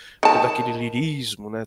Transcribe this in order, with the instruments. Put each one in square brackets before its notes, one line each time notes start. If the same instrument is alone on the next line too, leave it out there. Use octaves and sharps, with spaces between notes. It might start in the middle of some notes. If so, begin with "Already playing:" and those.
[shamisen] D#3 A5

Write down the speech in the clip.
Todo aquele lirismo, né?